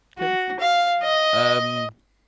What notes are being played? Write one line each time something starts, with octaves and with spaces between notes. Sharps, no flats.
F#4
F5
D#5